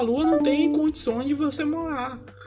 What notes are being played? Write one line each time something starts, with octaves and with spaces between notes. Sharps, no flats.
F#5
D5
D4